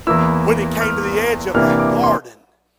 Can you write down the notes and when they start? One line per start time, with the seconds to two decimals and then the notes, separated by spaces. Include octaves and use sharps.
0.07 E2 E3 A#3 E4 E6
0.81 F6
1.54 C3 E3 A#3 D4 F6
1.80 D6
2.04 C6